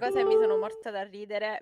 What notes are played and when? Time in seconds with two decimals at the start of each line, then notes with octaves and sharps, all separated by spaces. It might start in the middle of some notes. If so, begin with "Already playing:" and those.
0.06 G4
0.16 G4
0.26 A4